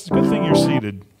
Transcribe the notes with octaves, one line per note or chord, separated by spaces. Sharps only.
D3 G3 C4 E4
C3 E3 G3 D4